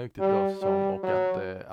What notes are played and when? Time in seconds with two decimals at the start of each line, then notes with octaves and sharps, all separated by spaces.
0.20 G3
0.62 G3
1.03 F#3